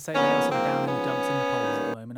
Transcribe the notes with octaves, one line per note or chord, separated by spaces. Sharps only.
G#2 F3 A#3 B3 C#4
A#3 C4
B3 C#4
D#3 G3 A#3